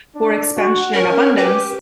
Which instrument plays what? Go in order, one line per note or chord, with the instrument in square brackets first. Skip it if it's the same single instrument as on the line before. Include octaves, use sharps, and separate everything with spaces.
[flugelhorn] D4
F#4
[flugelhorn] C#4 [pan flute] A#4
[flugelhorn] G4 [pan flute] B4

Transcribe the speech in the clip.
for expansion and abundance